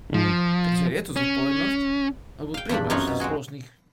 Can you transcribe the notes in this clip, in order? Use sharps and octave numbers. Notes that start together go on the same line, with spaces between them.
F3
C#4
F5 G5
E2 G2 D4 B5
F#2 C4 D#4 F4 C#5 F#5
B2
G#3 C4 F#4 G#4